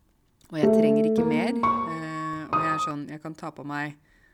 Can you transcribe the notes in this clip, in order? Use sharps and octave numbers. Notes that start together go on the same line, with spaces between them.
A3
A#3
C#6
D#6